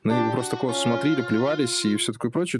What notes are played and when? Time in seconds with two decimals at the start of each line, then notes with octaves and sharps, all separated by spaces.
0.09 D4 G4
0.39 F#4
0.68 C#4 F4